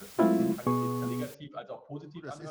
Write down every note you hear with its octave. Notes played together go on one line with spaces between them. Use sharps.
F#3 G#3 A3 C4 E4 F4
B2 B3 G#4 C#6